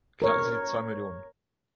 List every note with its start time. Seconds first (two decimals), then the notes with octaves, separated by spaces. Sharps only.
0.22 A#4 C#5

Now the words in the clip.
Knacken Sie die zwei Millionen?